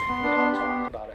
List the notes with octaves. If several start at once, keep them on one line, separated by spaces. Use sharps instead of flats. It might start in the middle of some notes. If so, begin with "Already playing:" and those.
Already playing: C6
B3
D4
B3
G4
B3